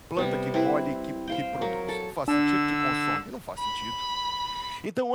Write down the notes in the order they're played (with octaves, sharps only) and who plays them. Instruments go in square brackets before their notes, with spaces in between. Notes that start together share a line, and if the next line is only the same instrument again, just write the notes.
[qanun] C3 G3 B3
C4 E4 B4
C5 F5 G5
F#3 A#4
A4
[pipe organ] D3 E6 [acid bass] D4
[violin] B5